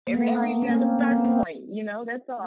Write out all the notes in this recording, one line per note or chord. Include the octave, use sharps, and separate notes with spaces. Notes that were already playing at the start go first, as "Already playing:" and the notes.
A#3
A3 B3
C#4
A#3 C4
A#3
B3
A#3 C4